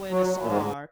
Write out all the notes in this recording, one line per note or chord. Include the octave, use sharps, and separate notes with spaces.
F#3
A#2
G#2